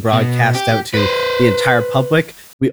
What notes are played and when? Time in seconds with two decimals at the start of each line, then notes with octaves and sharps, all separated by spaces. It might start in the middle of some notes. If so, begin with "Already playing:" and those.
0.13 B2
0.55 G4
0.94 B4 C5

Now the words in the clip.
broadcast out to the entire public, we